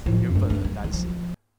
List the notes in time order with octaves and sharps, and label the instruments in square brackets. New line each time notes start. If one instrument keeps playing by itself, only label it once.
[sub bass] A2 [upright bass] F3
[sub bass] F2
[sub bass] G2 [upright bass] A3
[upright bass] A3
G3
G3
F3